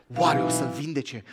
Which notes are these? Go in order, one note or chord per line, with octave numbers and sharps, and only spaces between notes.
B1 E3 C4 F5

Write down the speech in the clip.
oare o să-l vindece?